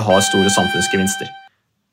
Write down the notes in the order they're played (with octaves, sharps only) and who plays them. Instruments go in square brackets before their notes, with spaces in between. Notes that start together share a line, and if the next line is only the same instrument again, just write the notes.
[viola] G5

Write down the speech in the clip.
har store samfunnsgevinster.